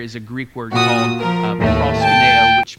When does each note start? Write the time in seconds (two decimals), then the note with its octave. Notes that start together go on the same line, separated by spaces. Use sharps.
0.72 A#2 F#4 D#6
1.19 F3 A#4
1.59 D#2 A2 A3
2.02 G5 A5